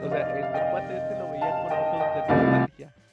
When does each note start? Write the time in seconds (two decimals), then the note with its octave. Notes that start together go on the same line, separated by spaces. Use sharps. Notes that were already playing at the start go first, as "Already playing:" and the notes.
Already playing: F1 C3 D#5
0.11 D5 F5
0.43 F5
0.54 D#5 G5
1.41 F5 A5
1.70 D#5 G5
2.00 D#5 G5
2.28 C2 C3 F3 A3 D5 F5